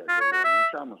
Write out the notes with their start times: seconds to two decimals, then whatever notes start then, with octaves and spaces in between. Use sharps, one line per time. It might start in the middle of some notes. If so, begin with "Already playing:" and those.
0.09 F4
0.20 C#5
0.32 F#4
0.44 E5